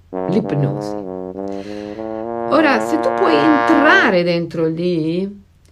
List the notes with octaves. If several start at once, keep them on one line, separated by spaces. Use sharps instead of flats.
F#2
G2
G#2
F#2
G2
G#2
A2
A#2
A2
A#2